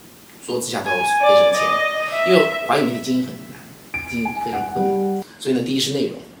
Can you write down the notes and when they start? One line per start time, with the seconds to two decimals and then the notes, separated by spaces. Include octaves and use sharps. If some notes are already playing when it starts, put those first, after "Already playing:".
0.85 G#5
1.22 D5
1.57 D#5
2.11 E5
3.94 D7
4.25 G#5
4.53 F#5
4.76 G3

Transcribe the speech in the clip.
桌子下头给什么钱？因为华语媒体经营很难，经营非常困难，所以呢，第一是内容，